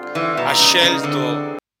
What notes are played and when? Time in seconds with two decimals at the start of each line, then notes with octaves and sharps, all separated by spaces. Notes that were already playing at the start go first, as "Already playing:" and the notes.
Already playing: D3 G3 C4 F4
0.15 E3
0.37 B2 G3 B3 D#4
0.59 C#3
0.82 C#3
1.04 D3 E3 G#3 C4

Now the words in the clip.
ha scelto